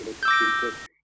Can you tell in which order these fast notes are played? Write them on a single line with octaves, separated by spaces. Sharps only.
G6 E6 D6 A#6 D7